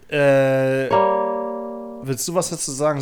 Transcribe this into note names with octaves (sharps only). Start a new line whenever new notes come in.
G3 A#3 C#5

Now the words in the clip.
Äh, willst du was dazu sagen?